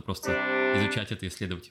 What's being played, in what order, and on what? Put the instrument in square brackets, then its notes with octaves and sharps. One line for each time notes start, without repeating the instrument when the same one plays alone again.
[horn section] C3 G3 D4